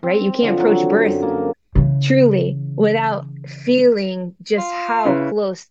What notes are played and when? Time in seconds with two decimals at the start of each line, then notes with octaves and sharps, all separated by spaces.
0.03 C4
0.42 D3 F3 F#5
0.59 F#3
1.05 F#2
1.22 F#2 A#3 G#4 A5
1.75 C#3 E3
4.58 F4
5.05 C#3 E4 B4